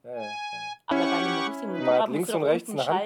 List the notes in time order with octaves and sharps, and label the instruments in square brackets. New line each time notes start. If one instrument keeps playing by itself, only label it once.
[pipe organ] G#5
[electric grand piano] C#4 E4 [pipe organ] G4 F#5 C#6
[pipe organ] D#4 B4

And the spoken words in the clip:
Ja. Aber bei einem richtigen Man Motorrad hat links du und rechts eine schalten.